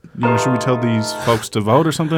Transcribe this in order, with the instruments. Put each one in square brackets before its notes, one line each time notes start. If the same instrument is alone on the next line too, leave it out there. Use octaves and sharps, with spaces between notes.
[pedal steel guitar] A3 D#4 F4 [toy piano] G4 B4 A#5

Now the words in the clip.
You know, should we tell these folks to vote or something?